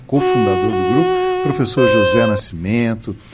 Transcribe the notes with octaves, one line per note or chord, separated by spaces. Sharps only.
F#4
F#4
C5